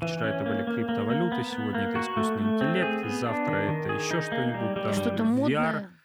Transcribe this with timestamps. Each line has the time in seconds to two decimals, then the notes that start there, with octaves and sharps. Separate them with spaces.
0.02 E3
0.24 C#4
0.46 A#3
0.67 A#3
0.89 A#3
1.10 A#3
1.32 B3
1.52 B3
1.75 A#3
1.96 F#4
2.17 A3
2.38 A3
2.61 C4
2.82 G#4
3.03 B3
3.25 D4
3.47 D#3
3.68 D#3
3.89 G#4
4.11 D#4
4.32 A#3
4.54 G3
4.76 G3
4.97 G3